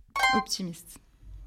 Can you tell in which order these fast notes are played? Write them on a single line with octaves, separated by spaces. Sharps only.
C#6 G5 C6